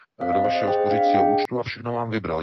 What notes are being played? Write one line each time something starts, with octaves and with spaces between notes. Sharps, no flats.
C4 F5
D#5
G4 C5
D#5
G#4 G5
D4 F5
G#4 G5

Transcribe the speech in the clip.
eh, do vašeho spořícího účtu a všechno vám vybral.